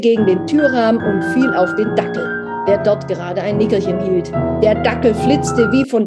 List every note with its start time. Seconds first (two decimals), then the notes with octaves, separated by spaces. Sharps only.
0.16 A#1 G#2 E3 G#6
0.58 G6
1.00 F2 E3 G3 G#6
1.21 G6
1.41 F6
1.63 F6
1.83 A#1 A#2 F3 G#3 G#6
2.04 G#6
2.16 F6
2.25 G6
2.46 A#5
2.66 F2 C#3 F3 E5
3.50 E2 C3 F3 G#3 C#5
3.85 E5
3.91 C#5
4.33 E1 E2 C3 E5
4.75 F5
5.17 E2 C#3 F3 G#3 G5
5.47 E6
5.58 F6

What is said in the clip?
gegen den Türrahmen und fiel auf den Dackel, der dort gerade ein Nickerchen hielt. Der Dackel flitzte wie von